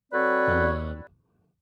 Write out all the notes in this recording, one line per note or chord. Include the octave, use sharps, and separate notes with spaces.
F#3 C4 A4 B4 C#5 D5